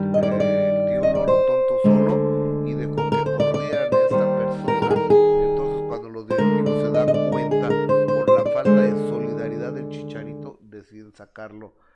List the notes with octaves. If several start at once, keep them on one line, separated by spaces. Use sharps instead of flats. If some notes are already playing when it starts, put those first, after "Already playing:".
Already playing: G2 D#3 G3
D#5
D5
C5
D5
D#5
D5
C5
D2 D3 G#3
A#4
A#4
C5
D5
D5
D5
C5
D#2 D#3 G3 C5
A#4
A#4
G#4
A#4
G#4
C5
D2 D3 G#3 A#4
D5
D#5
D#5
D5
A#4
G#4
A#4
C5
C5
C5
C5
D5
D#2 D3 G#3 C5